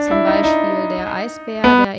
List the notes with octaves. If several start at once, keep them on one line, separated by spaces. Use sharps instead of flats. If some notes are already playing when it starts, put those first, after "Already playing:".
Already playing: D4
E4
D#4
D#4
B3